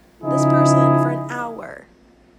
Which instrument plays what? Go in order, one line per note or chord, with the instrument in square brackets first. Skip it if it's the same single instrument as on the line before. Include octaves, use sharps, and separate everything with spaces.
[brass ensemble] C#3 F3 D#4 E4 G#4